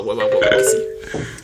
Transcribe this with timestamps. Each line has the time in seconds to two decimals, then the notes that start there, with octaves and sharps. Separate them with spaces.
0.20 C5
0.32 C5
0.43 D#5
0.55 G4
0.67 A4